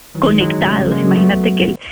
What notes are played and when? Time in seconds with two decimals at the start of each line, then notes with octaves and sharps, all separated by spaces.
0.15 D#3 E3 F#3
0.41 F#3 G#3
0.65 C#3 G3 A3
0.91 G#3 A#3
1.16 F#3 A3 B3